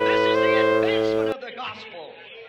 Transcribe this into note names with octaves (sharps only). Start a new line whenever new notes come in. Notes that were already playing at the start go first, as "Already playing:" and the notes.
Already playing: A2 B4
C5